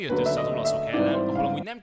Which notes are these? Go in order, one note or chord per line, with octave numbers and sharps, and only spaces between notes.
D#2 D3 F#3 A3 B4
E5
D#5
E5
G#2 E3 G3 C4 D5
C5
F5